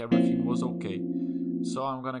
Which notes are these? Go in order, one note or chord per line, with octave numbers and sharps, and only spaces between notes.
F3 A#3 C4 C#4 E4 F4